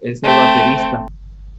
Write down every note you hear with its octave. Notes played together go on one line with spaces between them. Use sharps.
A3 C4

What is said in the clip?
es el baterista